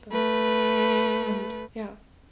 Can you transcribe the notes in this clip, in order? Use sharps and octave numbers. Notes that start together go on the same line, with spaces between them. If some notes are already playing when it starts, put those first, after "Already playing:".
A3 B4